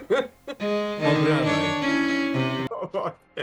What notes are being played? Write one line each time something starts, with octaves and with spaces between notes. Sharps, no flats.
G#3
D3 D#3 D#4
D4 C#5
C#4 E4
C3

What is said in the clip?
Obrażaj.